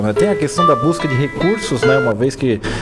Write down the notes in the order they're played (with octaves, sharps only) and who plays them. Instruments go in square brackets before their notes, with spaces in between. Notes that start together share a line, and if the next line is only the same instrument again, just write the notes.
[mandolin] E4 [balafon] G#4
[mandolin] D5
E4
E4
[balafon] A4 [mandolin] F5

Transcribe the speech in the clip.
Né? Tem a questão da busca de recursos, né? uma vez que